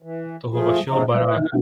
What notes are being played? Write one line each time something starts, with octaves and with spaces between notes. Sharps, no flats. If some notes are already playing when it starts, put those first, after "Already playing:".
E3
F3 A3 F4 G#4
G#2 C#3 F3 A#5